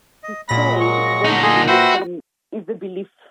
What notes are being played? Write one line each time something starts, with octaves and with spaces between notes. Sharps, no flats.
D#5
A#2 F#3 G#3 B5 A#6
C#6
D3 D#4
G#4 G#5 C6
F#4 B4 C5 E5 G5